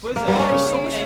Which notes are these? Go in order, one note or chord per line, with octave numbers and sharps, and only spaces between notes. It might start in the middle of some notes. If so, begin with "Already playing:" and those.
A#3
G3
C#4
C#3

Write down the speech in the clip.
Pois é. Nós somos É.